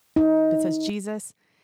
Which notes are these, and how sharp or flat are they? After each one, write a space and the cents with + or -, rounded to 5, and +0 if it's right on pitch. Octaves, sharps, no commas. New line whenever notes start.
D#4 +20